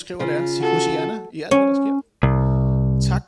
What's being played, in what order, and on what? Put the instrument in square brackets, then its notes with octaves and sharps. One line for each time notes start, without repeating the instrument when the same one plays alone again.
[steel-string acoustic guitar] C#3 F4
[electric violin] F#4 A4
[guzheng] C#4
[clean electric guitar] C2